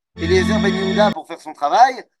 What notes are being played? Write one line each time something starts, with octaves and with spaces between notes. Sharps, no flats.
F2 A3 C#6 A6 A#6